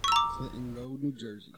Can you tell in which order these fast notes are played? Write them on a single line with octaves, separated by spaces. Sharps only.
C#6 E6 A#5 D6